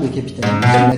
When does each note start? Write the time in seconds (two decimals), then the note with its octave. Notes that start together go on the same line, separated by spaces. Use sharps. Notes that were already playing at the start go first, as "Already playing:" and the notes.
Already playing: F#2
0.42 G#2
0.62 B2
0.74 B3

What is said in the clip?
le capitalisme, la